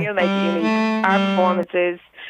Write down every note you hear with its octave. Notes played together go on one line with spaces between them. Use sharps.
G3
A3
G3